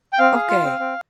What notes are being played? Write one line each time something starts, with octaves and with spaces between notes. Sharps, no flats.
G5
C4 F5
G#4
F4
C4
C4